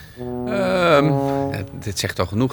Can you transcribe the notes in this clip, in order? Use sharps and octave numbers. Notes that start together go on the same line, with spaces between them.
B2
C#3